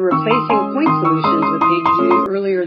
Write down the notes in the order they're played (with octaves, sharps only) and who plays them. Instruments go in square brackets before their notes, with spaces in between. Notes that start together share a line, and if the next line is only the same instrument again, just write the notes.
[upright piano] D#3 C#6 E6
C6 D#6
G#3 C#4 G#5 C6
D#3 C6 D#6
C#6 E6
G#3 C#4 C6 D#6
C6 D#6
E3 C6 D#6
C6 D#6
A3 C#4
C6 D#6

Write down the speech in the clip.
replacing point solutions with PagerDuty earlier